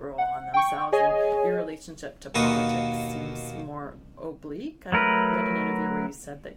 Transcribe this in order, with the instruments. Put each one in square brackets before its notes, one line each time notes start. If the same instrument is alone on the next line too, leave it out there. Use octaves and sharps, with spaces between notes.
[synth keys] F#5
G5 C#6
G#4 C#5 D#5 G#5
[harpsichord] D#2 B2 A#3 B4 C#6 D#6
[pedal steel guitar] F#3 A3 A#4 B4